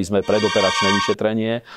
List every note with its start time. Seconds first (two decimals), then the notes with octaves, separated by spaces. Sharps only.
0.20 A#5 C#6 D6 G6